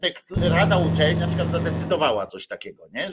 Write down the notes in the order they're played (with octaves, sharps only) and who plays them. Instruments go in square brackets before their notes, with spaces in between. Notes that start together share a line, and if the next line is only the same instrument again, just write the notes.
[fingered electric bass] F#2 A#2 E3 G#3